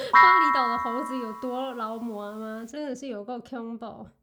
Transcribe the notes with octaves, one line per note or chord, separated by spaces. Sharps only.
B5 C#6 E6 G6 A#6 C7